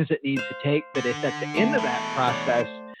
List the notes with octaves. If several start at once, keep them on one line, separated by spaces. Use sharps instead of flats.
C5 F5
D3
A3 C#6 D6
B2 E3
C#5 D5 F#5
C5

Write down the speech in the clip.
as it needs to take, but if at the end of that process,